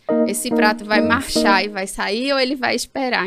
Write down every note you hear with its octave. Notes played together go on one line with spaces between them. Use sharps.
A#3 D#4 A#4 D#5
A#3 D#4 A#4 D#5
A#3 D#4 A#4 D#5
A#3 D#4 A#4 D#5